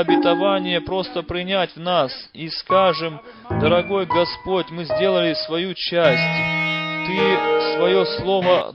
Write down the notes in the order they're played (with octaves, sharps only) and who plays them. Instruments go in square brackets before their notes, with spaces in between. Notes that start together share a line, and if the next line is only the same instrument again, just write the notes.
[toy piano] D4 F4
[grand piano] C#6
A1
D7
B5
D#5
[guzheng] E3 [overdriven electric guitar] D#4
[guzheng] D4 G#4 [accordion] A#4
[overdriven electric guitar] F2 F#3